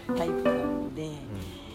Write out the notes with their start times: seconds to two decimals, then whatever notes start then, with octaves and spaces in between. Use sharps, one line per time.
0.09 B3
0.28 G4
0.45 B3 D5
0.63 D4